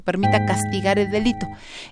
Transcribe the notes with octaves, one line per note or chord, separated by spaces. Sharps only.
D#2 G#2 G5 B6